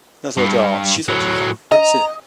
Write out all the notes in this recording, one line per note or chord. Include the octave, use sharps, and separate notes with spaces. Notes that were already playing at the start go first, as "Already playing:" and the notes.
G2
A2 F#3
D#5 A#5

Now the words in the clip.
那时候叫洗手计划。是